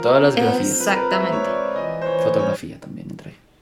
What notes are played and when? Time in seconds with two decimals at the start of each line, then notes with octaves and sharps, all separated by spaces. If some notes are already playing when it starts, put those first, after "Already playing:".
Already playing: F3 A#4
0.17 C4
0.48 F3
0.80 F3 B4
0.88 A#4
0.96 B4
1.11 G#3 E5
1.32 C#5
1.44 F3 D5
1.74 E3 D#5
2.02 C5
2.06 E3 C#5
2.38 C#4 C#5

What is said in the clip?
Todas las grafías. Exactamente. Fotografía también entre ahí.